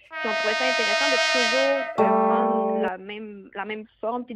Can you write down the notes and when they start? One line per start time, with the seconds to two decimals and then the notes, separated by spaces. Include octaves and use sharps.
0.13 D#4 E5 F5
1.98 G3 A3